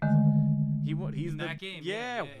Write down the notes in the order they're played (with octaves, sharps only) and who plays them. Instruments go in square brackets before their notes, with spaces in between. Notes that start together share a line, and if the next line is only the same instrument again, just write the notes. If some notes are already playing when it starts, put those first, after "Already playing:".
[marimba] D3 D#3 G#3 A3